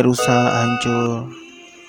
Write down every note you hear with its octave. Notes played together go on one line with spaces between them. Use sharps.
A4 B4 D#5 F#5 D#6 E7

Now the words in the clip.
rusak hancur